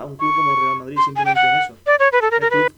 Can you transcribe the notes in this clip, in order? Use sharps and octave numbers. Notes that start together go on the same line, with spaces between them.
C#6
C6
G#5
G5
F#5
D5
C#5
B4
A4
A#4
A#4
B4